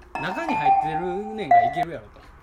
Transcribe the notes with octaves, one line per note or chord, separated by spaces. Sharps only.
A#5
A#5
A5
G5
F5